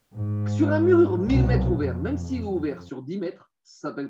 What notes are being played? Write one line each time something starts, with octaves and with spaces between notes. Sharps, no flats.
G#2
C2 B2 F#3
F2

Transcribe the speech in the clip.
sur un mur 1000 mètres ouvert, même s'il est ouvert sur 10 mètres, ça s'appelle